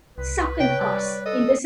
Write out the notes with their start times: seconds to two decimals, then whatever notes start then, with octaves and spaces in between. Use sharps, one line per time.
0.18 C2 B4
0.60 C3 C#5 G5
0.81 G3 D5
1.26 A4 D#5